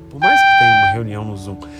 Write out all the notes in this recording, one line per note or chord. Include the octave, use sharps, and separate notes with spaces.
G5